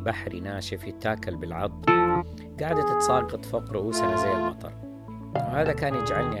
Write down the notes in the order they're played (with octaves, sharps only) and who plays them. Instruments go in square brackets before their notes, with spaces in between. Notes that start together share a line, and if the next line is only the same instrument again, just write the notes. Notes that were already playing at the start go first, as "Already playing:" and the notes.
[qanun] F3 [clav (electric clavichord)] A4
[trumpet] G#4
[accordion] A3 F4
[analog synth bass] B2 [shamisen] F5
[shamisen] A4
[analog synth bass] A#2 [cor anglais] G#4
[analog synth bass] D#3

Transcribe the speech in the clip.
بحري ناشف يتاكل بالعض. قاعدة تتساقط فوق رؤوسنا زي المطر. وهذا كان يجعلني